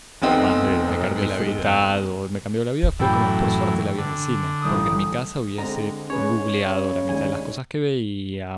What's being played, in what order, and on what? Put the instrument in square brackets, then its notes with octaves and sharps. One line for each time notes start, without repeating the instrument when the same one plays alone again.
[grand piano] F1 B3 C4 D#4 C6
[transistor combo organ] F#2 A2 E3 [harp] D5 G5 B5
[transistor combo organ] D3
[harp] A1 G3 D#6
[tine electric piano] D3 [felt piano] G#3 [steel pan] C4 A#5
[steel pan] C#4 G#4 B4 [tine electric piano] C#5
[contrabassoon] C#3
[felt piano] D#2 [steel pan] G#3 D4 G#5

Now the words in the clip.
además de haber disfrutado, me cambió la vida, fue como, por suerte la vi en el cine, porque en mi casa hubiese googleado la mitad de las cosas que veía,